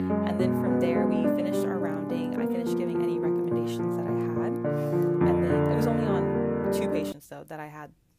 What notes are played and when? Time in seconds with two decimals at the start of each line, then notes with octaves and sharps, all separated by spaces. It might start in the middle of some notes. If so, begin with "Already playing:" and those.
Already playing: F#2
0.10 G#3
0.39 B2
0.67 B3
0.95 G#3
1.24 D4
1.52 G3
1.81 D4
2.10 B3
2.37 A#3
2.66 F3
2.95 F3
3.23 F3
3.51 A#2
3.79 F3
4.08 A#2
4.36 A#2
4.64 D3
4.92 F3
5.21 F2
5.50 D3
5.78 A#3
6.07 G3
6.35 A#3
6.63 G3
6.92 D4